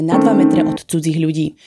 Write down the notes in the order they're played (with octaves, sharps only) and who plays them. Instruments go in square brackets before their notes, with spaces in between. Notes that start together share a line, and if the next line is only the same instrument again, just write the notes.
[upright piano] D#3 A3 C4 [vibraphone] C#4
[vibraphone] C#4
D#4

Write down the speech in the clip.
na 2 metre od cudzích ľudí.